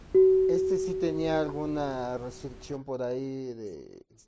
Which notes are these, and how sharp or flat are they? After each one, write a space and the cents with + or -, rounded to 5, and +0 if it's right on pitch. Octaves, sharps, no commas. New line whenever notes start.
F#4 +35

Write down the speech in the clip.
¿este sí tenía alguna restricción por ahí de...?